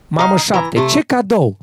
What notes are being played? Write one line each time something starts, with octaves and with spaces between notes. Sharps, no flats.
D#4 F5
E3 A#5
C3 A3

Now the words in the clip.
Mamă 7, ce cadou?